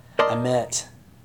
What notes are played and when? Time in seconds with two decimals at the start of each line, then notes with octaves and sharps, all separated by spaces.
0.19 A#4 D5 D#5 A5 C6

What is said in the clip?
I met